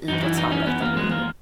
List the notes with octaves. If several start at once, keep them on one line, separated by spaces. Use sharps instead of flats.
F#2 E3 D#4
E4
D#4
C#4
B3
A#3
G#3
A#3